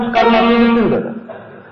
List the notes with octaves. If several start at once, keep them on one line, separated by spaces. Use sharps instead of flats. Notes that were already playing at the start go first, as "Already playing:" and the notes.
F#4
A#4
A#3
F#4
A#3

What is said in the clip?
chiqarmaslik uchun dedi.